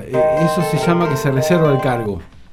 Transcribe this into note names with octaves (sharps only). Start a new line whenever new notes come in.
D#3 C5
C5
C4
A4
C3
A#4
A3 A#4 C5
D#3
C5
C4 D5
C5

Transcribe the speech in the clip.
eh, eso se llama que se reserva el cargo.